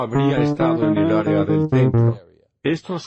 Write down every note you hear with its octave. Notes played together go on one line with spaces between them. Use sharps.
C#3
D3
E3
D#3
D#3
E3
D#3
D#3
C3
A#2